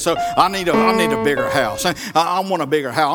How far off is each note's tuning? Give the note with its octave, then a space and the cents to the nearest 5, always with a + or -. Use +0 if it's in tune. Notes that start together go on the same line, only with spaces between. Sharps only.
F5 +0
A3 +25
C#5 -45